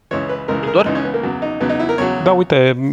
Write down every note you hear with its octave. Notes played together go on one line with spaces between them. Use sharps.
C#2 C#3 E3 C#5
B4
C#2 C#3 E3 A#4
G#4
A#4
C#2 C#3 E3 D#4
C#4
B3
A#3
E2 C#3 F#3
D#4
E2 C#3 F#3 B3
D#4
E4
A#4
E2 C#3 F#3 C#5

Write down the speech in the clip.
Tudor? Da, uite,